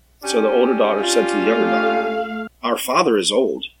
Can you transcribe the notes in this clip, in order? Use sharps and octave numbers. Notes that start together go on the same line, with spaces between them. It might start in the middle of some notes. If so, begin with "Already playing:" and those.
C#4 D4 G4
F4
A3 F5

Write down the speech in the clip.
so the older daughter said to the younger daughter, Our father is old,